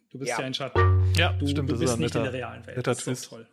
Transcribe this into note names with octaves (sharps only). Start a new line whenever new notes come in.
F#2 F#4 A#4 D6 A#6